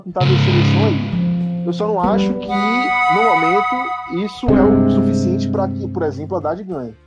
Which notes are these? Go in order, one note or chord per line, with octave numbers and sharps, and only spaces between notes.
G#2 C#3
F3
G3 B3 B4
F#5 B5 D#6
G2 C3 G#3